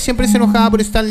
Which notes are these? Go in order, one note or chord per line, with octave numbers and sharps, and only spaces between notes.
G#3